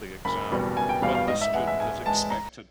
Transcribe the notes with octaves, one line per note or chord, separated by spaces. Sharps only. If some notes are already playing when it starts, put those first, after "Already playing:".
F#1 B5
E2 B2 G3 B3
F#1 G#5
G5
E2 B2 G3 B3 F5
F5
G#2 D#5
E5
E3 G#3 F#5
E5
G#2 G#5
E3 G#3 A5
A#5